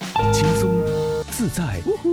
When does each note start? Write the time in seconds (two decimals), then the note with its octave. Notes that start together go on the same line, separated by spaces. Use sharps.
0.16 G#1 A#4 A5
0.74 D#3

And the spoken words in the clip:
轻松、自在、